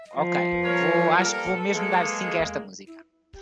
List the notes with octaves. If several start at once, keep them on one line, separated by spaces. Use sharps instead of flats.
F3
A#4 C#5
G3 A#3 A4 A#4
G#3 A#3